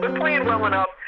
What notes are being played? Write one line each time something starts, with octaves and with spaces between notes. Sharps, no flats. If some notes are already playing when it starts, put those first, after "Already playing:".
Already playing: F#3 C5
C4
G2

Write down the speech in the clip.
They're playing well enough